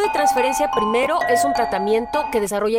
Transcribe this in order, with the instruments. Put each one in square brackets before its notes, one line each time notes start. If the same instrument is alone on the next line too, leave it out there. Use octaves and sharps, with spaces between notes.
[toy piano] A5
G5
A5
C6
F5
G#5
A5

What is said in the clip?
de transferencia primero es un tratamiento que desarrolla